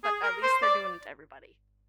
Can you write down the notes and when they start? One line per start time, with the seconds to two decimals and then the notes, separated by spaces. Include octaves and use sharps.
0.04 G#4
0.23 A#4
0.43 C5
0.62 D5